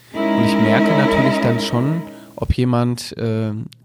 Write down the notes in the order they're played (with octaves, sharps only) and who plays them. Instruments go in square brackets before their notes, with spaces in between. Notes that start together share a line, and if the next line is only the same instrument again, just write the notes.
[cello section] G#3 C#4 D#4 E4 A#4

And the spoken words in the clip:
Und ich merke natürlich dann schon, ob jemand äh,